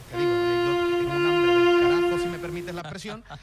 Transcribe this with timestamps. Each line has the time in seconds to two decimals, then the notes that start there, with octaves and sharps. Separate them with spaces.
0.15 F4
1.09 F4